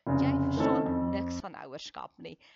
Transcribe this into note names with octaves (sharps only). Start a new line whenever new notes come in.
F1 C#3
D#3 A3 C4 C#4 E4 A4
F2